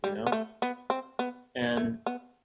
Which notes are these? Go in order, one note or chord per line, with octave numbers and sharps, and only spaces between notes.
G3
B3
A3
B3
C4
B3
A3
B3